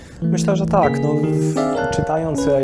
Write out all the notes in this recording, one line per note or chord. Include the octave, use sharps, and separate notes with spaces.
E3 A3
C#3 A#3 G#4 B6
D#3 D#4 G4
C4 D4 G#4 D5 E5 F5
A#4 C#5 F5 A5 F#6
C#4 B4